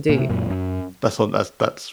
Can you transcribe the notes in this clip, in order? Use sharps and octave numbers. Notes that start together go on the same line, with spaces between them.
A#2
C3
F#2 A#2
F2
F#2